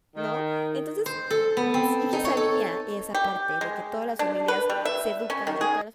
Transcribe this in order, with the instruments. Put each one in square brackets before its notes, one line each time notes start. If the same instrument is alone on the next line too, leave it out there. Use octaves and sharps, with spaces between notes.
[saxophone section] D#3
[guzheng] C5
A4
B3
C4
D#4
C#5
A4
[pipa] G4
G#3
D4
B4
G3
E5
C#4
D#3
G#4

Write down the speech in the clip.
¿No? Entonces, yo ya sabía esa parte de que todas las familias se educan y todas las